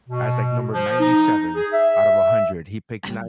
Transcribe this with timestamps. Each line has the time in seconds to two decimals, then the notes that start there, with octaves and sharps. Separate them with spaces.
0.09 B2
0.73 F3
1.00 D#4
1.55 G#4
1.72 E5